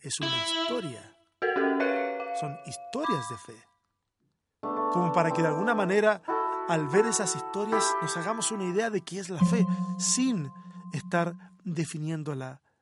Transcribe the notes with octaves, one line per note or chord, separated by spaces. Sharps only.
E4
F#4 A4 A#4
C#4 G4 A4 A#4
B4 C#5 E5 F5 F#6 C#7
F5
B5 D6
A3 B3 D4
A3
E3 C4 D6
D5
E4 F#4 A4
F#4 A4
E4 G4 A4
F3 F#3 C6